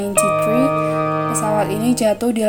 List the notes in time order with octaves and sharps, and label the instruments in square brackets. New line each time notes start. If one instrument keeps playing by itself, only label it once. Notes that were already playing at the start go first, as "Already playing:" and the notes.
[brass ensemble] D#3 [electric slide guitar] D#5 [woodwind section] D6 D#6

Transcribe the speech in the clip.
93, pesawat ini jatuh di